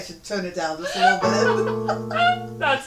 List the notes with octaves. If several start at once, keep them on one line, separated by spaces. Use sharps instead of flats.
A#2 A3 A4 C#6 D6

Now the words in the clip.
should tone it down just a little bit. That's